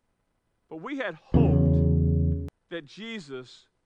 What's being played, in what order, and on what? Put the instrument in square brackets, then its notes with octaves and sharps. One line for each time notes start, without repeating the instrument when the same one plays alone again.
[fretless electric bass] E2 C#3 F#3